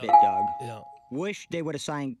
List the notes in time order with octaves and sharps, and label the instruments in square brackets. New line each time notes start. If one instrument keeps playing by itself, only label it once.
[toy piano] F5 G#5